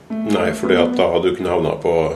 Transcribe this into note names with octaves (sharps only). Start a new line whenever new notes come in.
A3
A3
B3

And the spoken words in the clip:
Nei, for da hadde du kunnet havna på